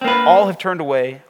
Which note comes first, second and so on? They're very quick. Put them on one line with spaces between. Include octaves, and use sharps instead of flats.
C4 A#3 B4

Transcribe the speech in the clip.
All have turned away.